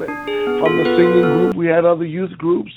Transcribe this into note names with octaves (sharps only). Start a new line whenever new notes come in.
D4
G#4
B3
F4 A4
B3 B4
F4 A4
B3 A4